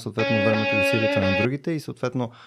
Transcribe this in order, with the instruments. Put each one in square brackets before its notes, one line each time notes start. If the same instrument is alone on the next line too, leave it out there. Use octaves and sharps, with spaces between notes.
[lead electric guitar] C#4
C#4
C#4